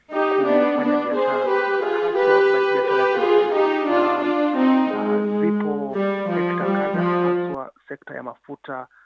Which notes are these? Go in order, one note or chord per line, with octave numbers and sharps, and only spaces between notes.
D#4 G4
B3 D4
B3 D4
G#4 C5
G4 B4
F4 G#4
G4 B4
G4 B4
F4 G#4
D#4 G4
D4 F4
D4 F4
C4 D#4
G#3
G#3
G3
F3
G3
F3